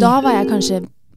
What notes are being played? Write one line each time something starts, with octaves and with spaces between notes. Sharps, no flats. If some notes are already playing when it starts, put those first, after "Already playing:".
C4 F#4 G#4 A#4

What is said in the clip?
Da var jeg kanskje